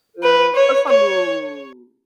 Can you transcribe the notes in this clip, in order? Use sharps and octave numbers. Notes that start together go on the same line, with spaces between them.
B4
C#5
C#5